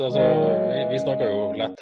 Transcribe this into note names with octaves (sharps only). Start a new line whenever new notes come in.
D#3 G#3
F#3 G#3
E3
F#2
F#2
F#2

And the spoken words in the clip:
altså, vi, vi snakker jo lett